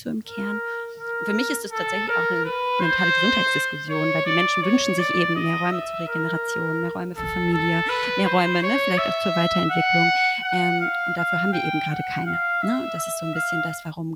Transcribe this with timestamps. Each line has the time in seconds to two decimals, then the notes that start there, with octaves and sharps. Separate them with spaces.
0.27 A#4
0.99 A#4
1.72 A4
2.08 A#4
2.45 B4
2.81 C5
3.90 C#5
4.26 D5
4.63 C#5
4.99 D5
5.36 D#5
5.72 E5
6.08 A#4
7.17 A4
7.54 A4
7.89 B4
8.25 C5
8.63 C#5
8.98 E5
9.71 F#5
10.44 F#5
10.80 F5
11.17 F5
11.53 G5
11.90 F#5
12.26 F5
12.62 E5
12.98 E5
13.35 F5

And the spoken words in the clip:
so im Kern. Und für mich ist das tatsächlich auch eine mentale Gesundheitsdiskussion, weil die Menschen wünschen sich eben mehr Räume zur Regeneration, mehr Räume für Familie, mehr Räume, ne, vielleicht auch zur Weiterentwicklung. Ähm, und dafür haben wir eben gerade keine. Ne? Das ist so ein bisschen das, warum,